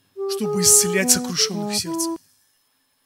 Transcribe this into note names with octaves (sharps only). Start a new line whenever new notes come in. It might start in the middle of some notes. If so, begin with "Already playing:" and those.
G4
G#4
B3
A4
G#3
E4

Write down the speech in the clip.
чтобы исцелять сокрушенных сердцем,